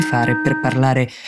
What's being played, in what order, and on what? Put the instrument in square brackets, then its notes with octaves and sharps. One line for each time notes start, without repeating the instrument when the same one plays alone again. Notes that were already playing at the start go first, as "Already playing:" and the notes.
Already playing: [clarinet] D#4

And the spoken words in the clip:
fare, per parlare